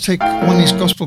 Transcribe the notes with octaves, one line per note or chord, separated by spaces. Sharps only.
A2 F5 G5
F#3 A#3
A2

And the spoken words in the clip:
take one of these gospel